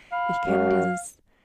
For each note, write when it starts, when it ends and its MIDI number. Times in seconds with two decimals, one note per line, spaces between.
0.12 0.98 77
0.12 0.44 83
0.47 0.84 42
0.47 0.82 66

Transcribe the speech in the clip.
ich kenne dieses